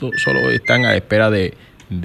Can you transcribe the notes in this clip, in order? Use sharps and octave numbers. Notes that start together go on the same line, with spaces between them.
A6
C7
B6